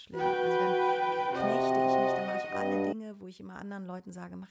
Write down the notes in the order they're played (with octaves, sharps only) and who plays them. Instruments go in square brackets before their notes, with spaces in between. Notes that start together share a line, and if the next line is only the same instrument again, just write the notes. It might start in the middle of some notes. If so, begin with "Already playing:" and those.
[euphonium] F#4 [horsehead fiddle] B4 G5
[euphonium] C3 [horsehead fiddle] F#4 D#5
[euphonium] G2